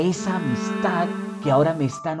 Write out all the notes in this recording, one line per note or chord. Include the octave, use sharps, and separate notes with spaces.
G3 A3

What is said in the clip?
esa amistad que ahora me están